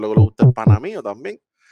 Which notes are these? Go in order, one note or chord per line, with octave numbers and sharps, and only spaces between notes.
G2
B2
G2